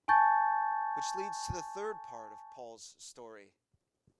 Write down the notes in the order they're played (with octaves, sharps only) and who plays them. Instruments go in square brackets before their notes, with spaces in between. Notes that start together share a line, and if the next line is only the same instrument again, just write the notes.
[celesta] G#5 A5 C#6 G6 A6